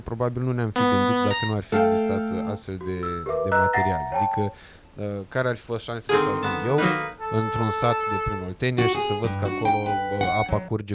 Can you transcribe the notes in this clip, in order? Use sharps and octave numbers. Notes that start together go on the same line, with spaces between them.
B3
A#5
A3 A4 F5 G5
F#4
E6
G4 A#4 B4 E5 D6
B4 D#5 A#5 E6 F#6
E5 F#5 A#5 A6 A#6
C#5 G5 A5
D3 D#3 C4 G#4
B3 A5
D#3 F#3 A#3 D#4 B4
A4
F#4
G#4
G2
F#4
G5
B4
F#5
F#3